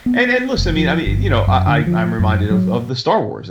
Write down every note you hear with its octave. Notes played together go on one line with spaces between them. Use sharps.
B3
F1
F3
G1
F#2
D3
F3
F#2
F#3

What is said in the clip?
And and listen, I mean, I mean, you know, I, I I'm reminded of, of the Star Wars.